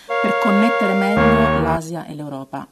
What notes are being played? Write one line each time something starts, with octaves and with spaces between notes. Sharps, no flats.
A#4 C#5 F5
D#2 A#3 C#5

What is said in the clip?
per connettere meglio l'Asia e l'Europa.